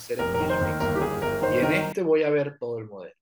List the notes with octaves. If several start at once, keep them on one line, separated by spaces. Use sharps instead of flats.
F1 A#4
A#4
D#3
C5
D#2 A#4
G1 A#4
G4
G1 G#4
G1 A#4
D#3 C5
D#3 A#4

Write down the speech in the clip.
ser en Mesh Mixer. Y en este voy a ver todo el modelo.